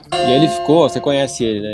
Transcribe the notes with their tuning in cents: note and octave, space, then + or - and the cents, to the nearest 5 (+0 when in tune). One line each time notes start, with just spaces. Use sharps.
F4 +35 C5 +20 F5 -25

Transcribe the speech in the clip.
E aí ele ficou, você conhece ele, né?